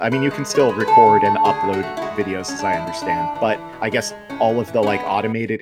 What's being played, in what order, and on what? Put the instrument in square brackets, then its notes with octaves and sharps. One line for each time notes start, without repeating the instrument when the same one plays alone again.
[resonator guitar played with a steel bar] A3 B4
G#3
G#3 C#5
B4
G#3
B4
D3 A4
D3
A3
D3 G#4
F#3
F#4
A3
E4
G#3 F#4
G#3
G#3
C#4
G#3 D4
A2 E4
E4
A2 D4
A2
E3
E3
B2
G#3
G#3
A2 C#4
E3
E3
C#4
G#3 B3
G#3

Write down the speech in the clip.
I mean, you can still record and upload videos as I understand, but I guess all of the like automated